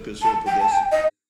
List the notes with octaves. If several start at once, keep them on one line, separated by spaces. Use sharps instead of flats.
A5
G5
A5
G5
D#5